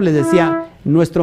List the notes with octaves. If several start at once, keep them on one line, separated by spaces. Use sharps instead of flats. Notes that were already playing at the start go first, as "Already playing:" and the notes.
E4